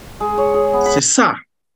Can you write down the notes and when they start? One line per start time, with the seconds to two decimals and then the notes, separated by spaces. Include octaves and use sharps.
0.20 G#3
0.38 C#5
0.54 G#4
0.73 B3
0.86 B5